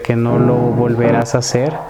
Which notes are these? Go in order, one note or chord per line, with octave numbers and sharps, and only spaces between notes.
D2 C#3 E3 G#3
D3 F#3 B3 D4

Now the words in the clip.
que no lo volverás a hacer.